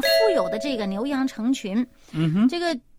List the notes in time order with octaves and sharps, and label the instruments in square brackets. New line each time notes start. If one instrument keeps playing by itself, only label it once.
[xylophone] C#5 E5 F7